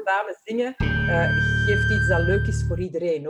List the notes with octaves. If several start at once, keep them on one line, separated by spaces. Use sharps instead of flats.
D1 D3 G6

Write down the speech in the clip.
samen zingen uh, geeft iets dat leuk is voor iedereen.